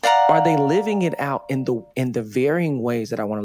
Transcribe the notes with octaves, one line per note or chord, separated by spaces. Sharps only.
D5 F5 F#5 A#5